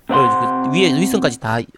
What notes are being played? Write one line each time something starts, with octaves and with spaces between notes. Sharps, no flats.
C3 C4 F#5 C6